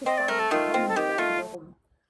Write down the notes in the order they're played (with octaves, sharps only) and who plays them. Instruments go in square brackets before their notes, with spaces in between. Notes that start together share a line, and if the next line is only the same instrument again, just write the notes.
[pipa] C4 [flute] D#5
[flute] D5
[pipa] A3 [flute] A#4
[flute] A4
[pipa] D#3 [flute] F4
[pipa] C4
[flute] A4
[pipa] D#3 [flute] G4
[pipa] A3 [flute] F4